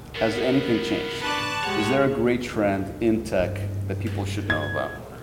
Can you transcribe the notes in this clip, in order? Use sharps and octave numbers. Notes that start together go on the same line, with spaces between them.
C#3 B3 A#4
D4 B4 D5 A5 C#6 F#6
G#3 G4 C#5 F#5
G2
G#6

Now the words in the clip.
Has anything changed? Is there a great trend in tech that people should know about